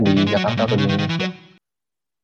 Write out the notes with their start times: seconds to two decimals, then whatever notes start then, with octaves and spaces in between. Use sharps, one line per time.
0.06 D#3
0.17 E3
0.27 G#3
0.37 F#3
0.48 A#2
0.57 G#2
0.68 B2
0.78 C#3
0.89 D#3
0.99 D#3
1.09 E3
1.20 F#3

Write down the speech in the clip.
di Jakarta atau di Indonesia.